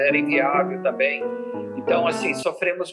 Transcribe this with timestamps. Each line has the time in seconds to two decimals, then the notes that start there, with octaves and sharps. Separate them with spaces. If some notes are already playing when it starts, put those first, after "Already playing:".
Already playing: C3
0.09 D3 D4
0.21 D#3
0.32 E3 E4
0.54 F#3 F#4
0.87 A#3
1.21 A#3 B3 B4
1.54 G#2
1.87 C3 A#3 A#4
2.10 A3 A4
2.21 C3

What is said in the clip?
era inviável também. Então, assim, sofremos